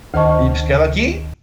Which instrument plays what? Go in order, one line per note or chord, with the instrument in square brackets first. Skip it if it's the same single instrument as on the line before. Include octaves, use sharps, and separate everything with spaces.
[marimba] D2 D#3 C5 D#5 A5 C#6